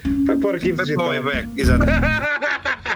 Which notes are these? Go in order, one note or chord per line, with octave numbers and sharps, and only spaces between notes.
C#4
B3
A#3
D1 A#1